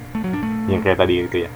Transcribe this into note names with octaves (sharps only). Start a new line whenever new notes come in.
A3
F#3
D4
A3